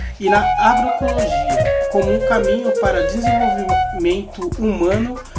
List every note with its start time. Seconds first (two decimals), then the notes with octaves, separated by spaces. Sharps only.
0.27 G#5
0.41 F#5
0.56 G#5
0.69 F#5
0.86 F5
1.01 C#5
1.16 D#5
1.30 F5
1.46 F5
1.55 D#5
1.65 C#5
1.95 C#5
2.06 C5
2.20 C5
2.34 A#4
2.44 C5
2.65 C5
2.75 A#4
2.84 C5
2.95 C#5
3.24 F5
3.39 F#5
3.69 F#5